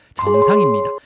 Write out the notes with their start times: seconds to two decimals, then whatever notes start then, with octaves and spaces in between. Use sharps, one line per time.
0.19 C6
0.27 G#4
0.34 C#5
0.42 C6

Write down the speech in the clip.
정상입니다.